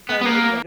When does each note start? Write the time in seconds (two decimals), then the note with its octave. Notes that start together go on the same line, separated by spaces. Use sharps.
0.09 B3
0.22 B3
0.26 A#3